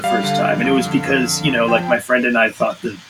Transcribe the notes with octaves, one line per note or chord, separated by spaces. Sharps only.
G3 F5
D3
G3
F2
D3
F2
D3
F2
F3 G5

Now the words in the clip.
first time, and it was because you know like my friend and I thought the